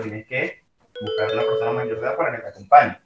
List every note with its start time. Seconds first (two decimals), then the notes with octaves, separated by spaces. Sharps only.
0.95 B4
1.07 A4
1.18 E5
1.29 C#5
1.40 A4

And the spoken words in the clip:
tienes que buscar una persona mayor de edad para que te acompañe.